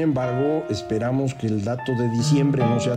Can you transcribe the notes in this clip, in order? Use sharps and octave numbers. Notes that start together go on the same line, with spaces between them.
D#4 F4
A5
D3 D#3
G#3 G4 D5 G#5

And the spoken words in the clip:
embargo, esperamos que el dato de diciembre no sea